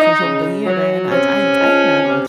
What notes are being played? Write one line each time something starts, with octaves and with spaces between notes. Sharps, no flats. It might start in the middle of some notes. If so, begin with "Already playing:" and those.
Already playing: D#4
C#3
F#3
C3 C#4
F3 G#3
C3